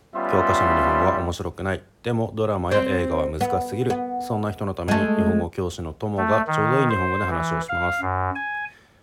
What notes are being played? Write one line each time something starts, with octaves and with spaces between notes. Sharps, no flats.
G3 B3 C#4 F4 E5 C6
C4 C5
B3
B3
G#3 A3
A3
D#3
C5
E3
F5
F#2
G#5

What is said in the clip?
教科書の日本語は面白くない。でもドラマや映画は難しすぎる。そんな人のために日本語教師のともがちょうどいい日本語で話をします。